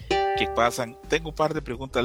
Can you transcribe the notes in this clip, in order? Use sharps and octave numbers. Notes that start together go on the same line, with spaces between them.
G4 D5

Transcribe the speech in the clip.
que pasan. Tengo un par de preguntas.